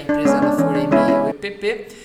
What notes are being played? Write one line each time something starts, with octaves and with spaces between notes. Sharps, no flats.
D4
G#3 B3 C#4
D4
E3 C#4
D4
G#3 B3 C#4 E4
C#4 E4